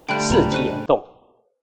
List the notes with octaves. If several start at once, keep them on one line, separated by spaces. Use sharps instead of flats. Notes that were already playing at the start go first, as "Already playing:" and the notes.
D3 G3 A3 C4 F4 G5 B5 F#6
C#2 A2 F#3 B4 A#5 B5
C#3 F#3 D4 D#4 C5 F#6 D#7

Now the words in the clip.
伺机而动。